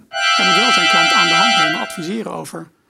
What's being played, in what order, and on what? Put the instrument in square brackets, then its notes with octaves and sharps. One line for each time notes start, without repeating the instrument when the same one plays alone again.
[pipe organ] E5 F5 G5 F#6